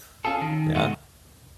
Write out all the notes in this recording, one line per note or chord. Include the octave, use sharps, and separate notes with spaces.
C#4 D4 F4 G#4 A4
D#3
G#2 B2 G#3 A3 F#4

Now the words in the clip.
Ja,